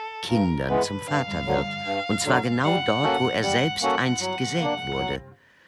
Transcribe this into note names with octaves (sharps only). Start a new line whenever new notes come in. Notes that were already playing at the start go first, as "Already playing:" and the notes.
Already playing: A4
G2 A#4
E3 G#3 B3 B4
G2 F5
D3 F#3
G2
D3 F#3
G3 F#5
A#3 C#4 F#4 A4
G3 F#5
A#3 C#4 F#4 A4 F#5
F#3
A#3 D4
F#3